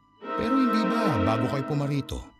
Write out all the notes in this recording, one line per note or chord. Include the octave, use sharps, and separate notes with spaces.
A3 C4 D#4 A#4 E5